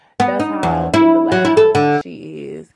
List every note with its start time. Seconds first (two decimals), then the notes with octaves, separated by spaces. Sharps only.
0.20 B3
0.40 D#4
0.63 E2
0.94 E4
1.32 F#3
1.45 E4
1.57 A4
1.75 D3